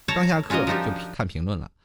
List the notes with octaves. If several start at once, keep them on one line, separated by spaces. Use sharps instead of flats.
C#5 A5 A#5
C#4 F4 F#4 A#4 D#5
F3 D4 D#4 F4 G4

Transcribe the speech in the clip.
刚下课就看评论了。